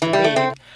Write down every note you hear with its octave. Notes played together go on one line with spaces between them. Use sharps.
E3
G3
A3
C4